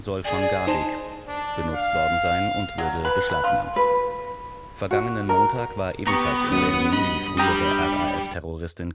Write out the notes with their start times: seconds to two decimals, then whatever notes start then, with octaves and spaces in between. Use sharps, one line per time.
0.25 G#4 D5
0.67 D#4 C5 A5
1.28 D4
1.74 F5
2.78 F#3
3.05 B4
3.30 B4
3.44 F4
3.76 B4
4.91 F#4
5.29 A#4
6.07 B3 G4 A#5 C#6
6.51 F#2 F#5 D#6
6.90 G2 D#5 B5
7.38 G3 G4 G5 A#5 B5 D#6